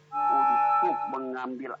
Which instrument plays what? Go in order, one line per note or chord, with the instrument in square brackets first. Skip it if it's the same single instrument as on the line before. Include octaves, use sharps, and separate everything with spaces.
[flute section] D4 G#5 E6